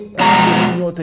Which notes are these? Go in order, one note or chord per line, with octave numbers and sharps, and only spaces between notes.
F2 B2 G#3 A#5